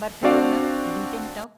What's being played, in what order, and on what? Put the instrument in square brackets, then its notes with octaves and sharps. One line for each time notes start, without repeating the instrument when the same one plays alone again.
[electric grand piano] C4 D4 F#4 D5 F5